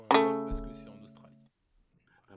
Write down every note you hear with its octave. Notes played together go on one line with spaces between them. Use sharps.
C#3 A3